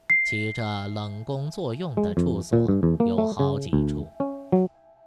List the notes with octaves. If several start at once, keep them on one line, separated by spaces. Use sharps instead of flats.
C7
G#3
F2
A#2
G2
E2
A#3
A3
C#3
D2
C#4
F#3